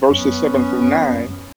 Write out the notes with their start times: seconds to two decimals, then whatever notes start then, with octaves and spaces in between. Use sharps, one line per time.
0.10 F#2 B3 C#4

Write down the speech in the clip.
verses seven through nine,